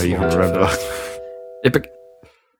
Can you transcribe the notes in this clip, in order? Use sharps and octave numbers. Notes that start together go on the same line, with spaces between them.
G4 B4 E5 F#5 F6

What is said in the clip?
don't even remember. It be-